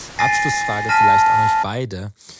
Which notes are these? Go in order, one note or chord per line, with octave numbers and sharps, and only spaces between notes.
G#5 A6 A#6 C7 D#7
A5 F6 A#6 B6 D#7